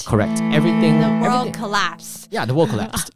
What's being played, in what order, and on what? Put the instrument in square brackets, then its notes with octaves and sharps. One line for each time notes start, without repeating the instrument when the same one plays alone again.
[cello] E3 A3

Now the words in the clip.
Correct. And Everything. the world everything- collapsed. Yeah, the world collapsed.